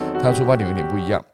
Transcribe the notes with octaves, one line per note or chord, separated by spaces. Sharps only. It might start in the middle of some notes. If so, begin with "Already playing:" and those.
Already playing: E2 D#3 F#3 C4 D#4 A4
F#4
G4
F#4
G4